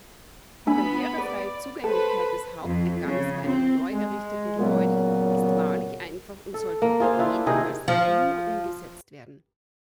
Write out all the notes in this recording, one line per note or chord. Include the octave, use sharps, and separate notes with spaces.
A3 B3 D4 G#5 B5
B4 D5
A4 B4 C5 B5
F2
C#3
C4
G#3
A#2 C#3 F#3 B3 F#4
A4
A#3
F4 G#4 C5 F5
D4 E4 F4
C3 D#3 D#4 G#4
F3